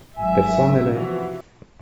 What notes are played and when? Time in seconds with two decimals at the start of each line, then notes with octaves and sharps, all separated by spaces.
0.17 G#1 F#3 E5 G#5
0.92 C3 E3 F3 F#4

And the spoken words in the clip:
Persoanele,